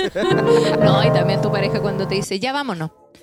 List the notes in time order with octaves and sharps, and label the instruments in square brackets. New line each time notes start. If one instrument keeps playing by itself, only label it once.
[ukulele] F4
[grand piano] D3 F3 A3 [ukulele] G4
[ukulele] A#4
D#5
[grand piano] D2 C3 D#3 A3 C4 [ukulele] D#5
[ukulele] F5
D#5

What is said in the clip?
No, y también tu pareja cuando te dice, ya vámonos.